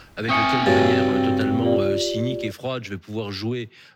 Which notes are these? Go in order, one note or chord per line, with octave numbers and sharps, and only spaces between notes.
C4 E5 G#5 C#6 D#6 C#7
G2 C#3 F#4 A6
F4 G4 D5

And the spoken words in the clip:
avec lequel, de manière totalement cynique et froide, je vais pouvoir jouer